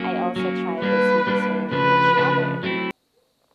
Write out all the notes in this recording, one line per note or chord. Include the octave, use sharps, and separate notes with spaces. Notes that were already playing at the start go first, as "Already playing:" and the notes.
Already playing: F#3 A#3 C#4
F#3 A#3 C#4
G3 A#3 D4 B4
G3 A#3 D4
C#3 F3 A3 D4 B4
C#3 F3 A3 D4
F#3 A3 C4 E4